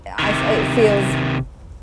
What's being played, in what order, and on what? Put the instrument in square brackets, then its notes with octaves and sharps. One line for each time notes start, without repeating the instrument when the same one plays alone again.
[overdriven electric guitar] C3 D#3